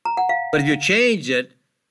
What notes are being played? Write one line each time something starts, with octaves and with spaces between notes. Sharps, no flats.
A#5
F#5
F5